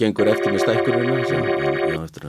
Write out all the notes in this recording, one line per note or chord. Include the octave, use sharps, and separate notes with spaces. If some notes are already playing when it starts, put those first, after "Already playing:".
F4 G4 C#5 D#5 F#5